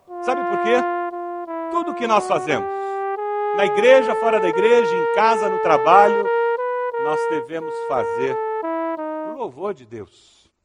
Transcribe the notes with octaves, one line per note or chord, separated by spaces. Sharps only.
F4
F4
E4
F4
F#4
G4
G#4
A4
A#4
A4
A#4
A#4
B4
A#4
A#4
A#4
A4
E4
D#4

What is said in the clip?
Sabe por quê? Tudo que nós fazemos, Na igreja, fora da igreja, em casa, no trabalho, nós devemos fazer o louvor de Deus.